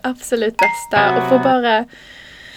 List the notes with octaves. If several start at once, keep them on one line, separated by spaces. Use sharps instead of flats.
A#5 C7
C3 F#3 B3 F#4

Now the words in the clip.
Absolut bästa. Och få bara